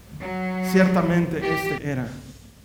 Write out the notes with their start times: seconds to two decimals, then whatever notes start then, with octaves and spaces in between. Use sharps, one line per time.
0.22 F#3
1.41 G4